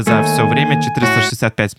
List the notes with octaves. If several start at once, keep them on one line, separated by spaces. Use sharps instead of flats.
D#2 A3 G#5
A2 F#4